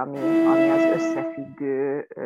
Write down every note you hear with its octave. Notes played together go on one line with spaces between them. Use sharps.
E4 E5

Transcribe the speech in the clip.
ami, ami az összefüggő,